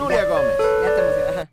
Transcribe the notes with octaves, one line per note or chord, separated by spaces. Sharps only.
D5
C#5
A4
B4
D5
C#5
B4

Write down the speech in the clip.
Nuria Gómez. Ya te emocionas.